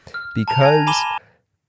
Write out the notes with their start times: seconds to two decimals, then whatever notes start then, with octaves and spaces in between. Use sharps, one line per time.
0.14 F6
0.48 A5 A#5 F7
0.61 G#5 G#6 A#6
0.87 G#5 A#5 B5 D6 E7 G7